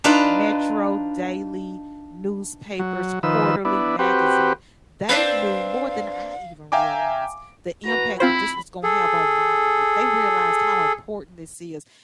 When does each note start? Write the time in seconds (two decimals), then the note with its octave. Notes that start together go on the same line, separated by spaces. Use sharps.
0.04 D4 D#4 F4 B4
2.79 F#3
3.23 D#3 F3 B4 E6
3.65 B3 D4 E4
3.99 C4 F#4 G4 B4
5.09 C4 D4 B4 F5
6.72 E5 F5 G5 G#5 A#5 D6
7.84 F#4 B4 A#5
8.20 C4 E4 F4 C5 B5
8.83 G#4 A4